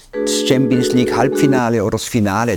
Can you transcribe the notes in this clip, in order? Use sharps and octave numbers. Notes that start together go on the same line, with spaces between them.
A3 D4 F#4 G#4 B4
F#4 A4
G#3 D4 F#4 G#4